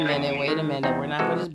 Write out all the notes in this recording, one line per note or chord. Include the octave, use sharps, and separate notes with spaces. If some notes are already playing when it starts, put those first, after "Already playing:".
Already playing: C#4 E4
E2
D#3 G#3
E2 C4 D#4
C3 E3 G#3 F#4 A4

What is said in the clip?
minute, wait a minute. We're not gonna just